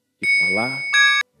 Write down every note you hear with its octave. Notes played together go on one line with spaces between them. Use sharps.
C#7
D6 G#6 D7